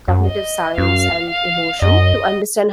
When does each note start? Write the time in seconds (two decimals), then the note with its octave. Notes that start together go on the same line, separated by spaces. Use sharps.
0.08 F#2
0.26 D#5
0.77 F#2 F5
1.29 F5
1.82 F#2 D#5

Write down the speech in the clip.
cognitive science and emotion to understand